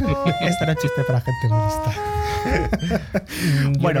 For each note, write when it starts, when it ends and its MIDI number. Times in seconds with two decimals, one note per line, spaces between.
0.03 0.26 61
0.26 0.68 77
0.76 1.13 71
1.26 1.45 82
1.50 1.89 63
1.96 2.65 68
2.79 2.90 91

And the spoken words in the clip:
Este era un chiste para gente muy lista. bueno,